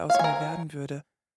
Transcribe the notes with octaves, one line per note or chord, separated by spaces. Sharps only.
A#4 C#5 F5 G#5